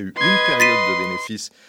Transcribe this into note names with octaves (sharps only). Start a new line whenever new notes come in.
B4 D#5 C6 G#6
C6 A6 B6 D#7